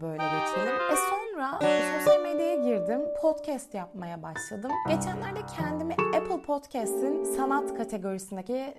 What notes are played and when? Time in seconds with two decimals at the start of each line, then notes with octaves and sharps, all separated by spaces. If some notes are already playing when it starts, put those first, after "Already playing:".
0.18 D#4 G5
0.33 G4 G#5
0.53 C5
0.66 B3 D#6 F#6 A#6
0.79 F4
0.92 F#4 G4 B4 D7
1.61 F#3 D4
2.06 D5
4.36 A6
4.69 A5 B5
4.85 C2 G2
5.59 F2
5.98 F#3 G#4 A4 C#6 E7
6.81 A3 A#3 C#4 G4